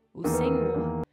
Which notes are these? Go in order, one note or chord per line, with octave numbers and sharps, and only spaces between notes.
E2 D#3 A#3 A#4
B4
A#4
E2 D#3 A#3